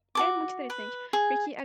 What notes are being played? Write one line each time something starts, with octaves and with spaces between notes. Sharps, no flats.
F#4 A4 D6
B4
G#4